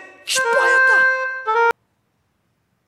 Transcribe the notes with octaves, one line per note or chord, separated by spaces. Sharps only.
C5
A#4
C5
A4
A#4